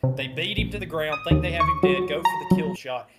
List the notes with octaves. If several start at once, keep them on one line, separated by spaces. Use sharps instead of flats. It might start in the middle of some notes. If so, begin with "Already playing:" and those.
C3
A#1
D#6
D#2
C#6
F#3
A#5
F#3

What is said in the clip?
They beat him to the ground, think they have him dead, go for the kill shot.